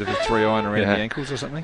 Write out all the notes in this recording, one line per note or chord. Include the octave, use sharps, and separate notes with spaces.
F#4
C#5
E5
A4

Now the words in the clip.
of a three iron around Yeah. the ankles or something?